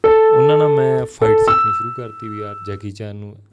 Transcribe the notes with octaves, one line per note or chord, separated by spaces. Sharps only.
A4
A4
E6